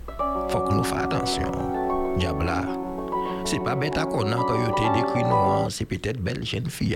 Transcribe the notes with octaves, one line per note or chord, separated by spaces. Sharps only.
E5
C#4 D5
F#3
F#3
C#4
F#3
F#3
B3 E5
F#3 F#5
E5
F#3
C#4 G5
A3 A5
A3 C#6
E4 C#6
A3
E4
C#4
F#3
F#3
A3 C#6
F#3 B5
F#3 C#6
A3
F#3
F#3
C#4
F#3
F#3
D4 B5
G3
D4 B5
C#4 A5
G3
G3
B3 B5
G3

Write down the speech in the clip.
faut que nous fassions attention. Diabla, c'est pas bête à connaître quand il te décrit nous, hein. c'est peut-être belle jeune fille.